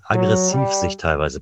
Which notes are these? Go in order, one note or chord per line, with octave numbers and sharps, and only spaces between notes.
F#3
G3